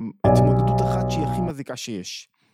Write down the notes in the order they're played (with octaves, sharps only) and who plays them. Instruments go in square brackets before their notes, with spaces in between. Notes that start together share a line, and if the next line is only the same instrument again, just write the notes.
[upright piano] B1 G3 D5 G#5